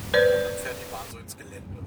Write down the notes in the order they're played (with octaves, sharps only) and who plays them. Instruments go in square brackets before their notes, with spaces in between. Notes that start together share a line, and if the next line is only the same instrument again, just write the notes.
[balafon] B4 C5 D5